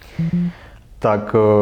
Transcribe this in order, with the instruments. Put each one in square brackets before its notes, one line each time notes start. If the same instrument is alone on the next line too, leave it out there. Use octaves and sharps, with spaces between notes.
[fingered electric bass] E3
F3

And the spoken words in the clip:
Tak,